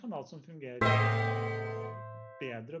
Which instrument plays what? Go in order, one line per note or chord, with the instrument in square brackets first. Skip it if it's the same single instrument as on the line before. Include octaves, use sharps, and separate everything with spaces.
[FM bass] A2 [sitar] A3 B3 D#5 [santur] C5 E5